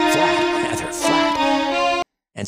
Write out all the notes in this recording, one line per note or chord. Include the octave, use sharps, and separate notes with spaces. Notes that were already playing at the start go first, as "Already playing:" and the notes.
Already playing: D#4 F4
D4 E4
C#4 D#4
F4